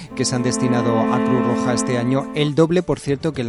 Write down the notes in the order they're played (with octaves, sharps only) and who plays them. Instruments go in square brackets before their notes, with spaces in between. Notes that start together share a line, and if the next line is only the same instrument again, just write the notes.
[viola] A3 C4